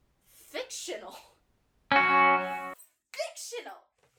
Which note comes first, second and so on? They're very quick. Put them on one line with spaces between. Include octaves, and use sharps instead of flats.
C#4 F#4 F#3